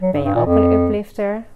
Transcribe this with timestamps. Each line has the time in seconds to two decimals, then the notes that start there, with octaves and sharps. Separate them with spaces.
0.02 F#3
0.13 G2
0.24 G2
0.35 A#2
0.46 F2